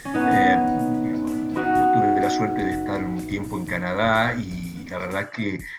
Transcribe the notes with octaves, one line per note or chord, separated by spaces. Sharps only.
C#4
B3 D#4
D#4 F#4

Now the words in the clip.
Eh, yo tuve la suerte de estar un tiempo en Canadá y la verdad que